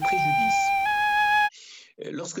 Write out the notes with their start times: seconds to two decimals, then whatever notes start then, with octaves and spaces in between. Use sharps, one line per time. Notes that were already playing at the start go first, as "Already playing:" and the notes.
0.02 G5
0.86 G#5